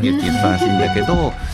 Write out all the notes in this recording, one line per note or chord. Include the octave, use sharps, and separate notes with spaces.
F#5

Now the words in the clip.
技術素晴らしいんだけど